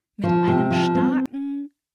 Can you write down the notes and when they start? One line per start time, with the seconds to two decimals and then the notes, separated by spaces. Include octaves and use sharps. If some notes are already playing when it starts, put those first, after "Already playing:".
0.24 F3
0.48 C3
0.70 F3
0.95 C4